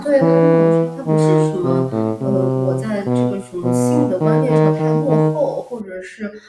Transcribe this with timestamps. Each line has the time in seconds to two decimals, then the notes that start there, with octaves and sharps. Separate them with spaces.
0.22 E3
1.07 D#3
1.64 C3
1.92 A2
2.21 C3
3.07 B2
3.64 B2
4.21 D#3
4.50 D#3
4.79 D#3
5.07 D#3